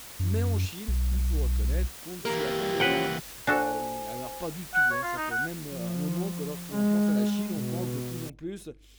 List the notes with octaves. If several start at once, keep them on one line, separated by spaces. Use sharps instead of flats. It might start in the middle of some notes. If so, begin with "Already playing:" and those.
F#2
B1
E3 A#3 G4 A#4
F3 C#4 B4 F#5 G5
D4 F#4 A4 C5 G#5
F#5
C#5
F4
D#4
F#5
F3
G#3
B2